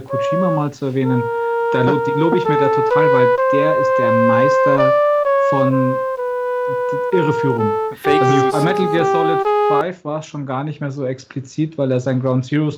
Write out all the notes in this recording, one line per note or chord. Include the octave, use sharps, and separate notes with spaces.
C#5
A#4
A4
B4
C5
D5
C#5
C5
B4
A#4
A4
G4
G#4
G4
G#4